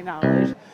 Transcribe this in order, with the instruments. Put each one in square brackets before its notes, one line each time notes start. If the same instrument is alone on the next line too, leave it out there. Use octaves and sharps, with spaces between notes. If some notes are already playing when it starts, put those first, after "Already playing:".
[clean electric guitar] C2